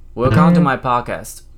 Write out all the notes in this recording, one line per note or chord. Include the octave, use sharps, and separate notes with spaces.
B2
A2
F3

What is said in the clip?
，Welcome to my podcast，